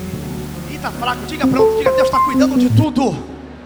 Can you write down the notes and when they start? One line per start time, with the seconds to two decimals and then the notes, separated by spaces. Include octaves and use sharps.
1.43 C4
1.59 A4
1.86 C5
2.13 C6
2.34 C4
2.56 B3
2.70 A2